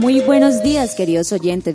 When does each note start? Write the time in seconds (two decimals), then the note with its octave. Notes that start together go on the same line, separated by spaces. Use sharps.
0.14 C5
0.32 D#5